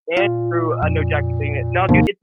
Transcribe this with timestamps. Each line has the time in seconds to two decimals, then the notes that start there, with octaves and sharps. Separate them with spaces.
0.17 A#2 F4
0.82 F2
1.89 D#2 C3 F3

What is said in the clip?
Andrew. I know Jackie's taking it. No, dude, it's